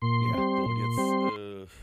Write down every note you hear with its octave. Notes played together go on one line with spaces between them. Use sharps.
A#2 C6
G3 C4
A#2
G3 C4